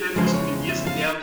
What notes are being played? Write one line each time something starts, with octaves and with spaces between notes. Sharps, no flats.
E2 C#3 F3 G#3 C5
C5
C#5
E5
F5